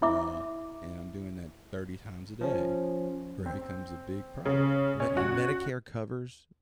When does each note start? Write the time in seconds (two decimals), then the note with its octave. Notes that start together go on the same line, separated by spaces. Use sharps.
0.02 E4 E5 D6
2.41 F3 C#4
3.46 C4
4.45 C#3
5.00 C#4
5.17 F#4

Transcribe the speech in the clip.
well, and I'm doing that 30 times a day, Correct. it becomes a big problem. Me- And Medicare covers.